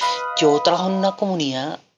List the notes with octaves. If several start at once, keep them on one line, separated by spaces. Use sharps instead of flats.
B4 D#5 F5 B5 D#6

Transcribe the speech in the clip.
Yo trabajo en una comunidad